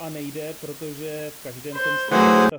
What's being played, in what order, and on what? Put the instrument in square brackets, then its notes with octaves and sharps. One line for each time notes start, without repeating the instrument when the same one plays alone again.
[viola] C5
[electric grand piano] E3 F#3 [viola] A3 [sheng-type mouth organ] G#4 C5 F#5